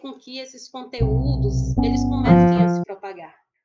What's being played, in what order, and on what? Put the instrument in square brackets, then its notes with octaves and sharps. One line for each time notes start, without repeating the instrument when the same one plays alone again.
[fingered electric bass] B1 C3
G1 B3 C#4
[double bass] F3